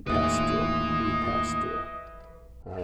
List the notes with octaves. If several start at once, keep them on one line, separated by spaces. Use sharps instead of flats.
D#2 A2 F4 B4 D#5 E5